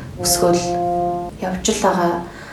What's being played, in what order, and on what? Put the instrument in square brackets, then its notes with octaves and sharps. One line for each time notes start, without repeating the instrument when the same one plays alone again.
[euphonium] F3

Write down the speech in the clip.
өсгөөл явж л байгаа.